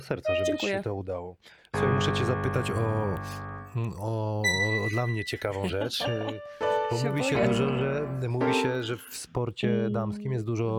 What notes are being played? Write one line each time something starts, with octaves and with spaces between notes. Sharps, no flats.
D#5
G1 G#4
B6
D5 F7
A4 B4 D5
A#1 A#2 G3 A#3 C#7 D#7
C4 C#4 G4 A4 A#4
G#3